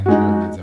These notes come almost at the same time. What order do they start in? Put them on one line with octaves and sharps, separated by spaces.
F#4 G#3 D#4